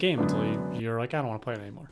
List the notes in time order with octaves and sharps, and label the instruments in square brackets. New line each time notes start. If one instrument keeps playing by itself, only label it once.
[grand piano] F#2 D3 G#3 B3 D4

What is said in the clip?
game until you, you're like, I don't want to play it anymore.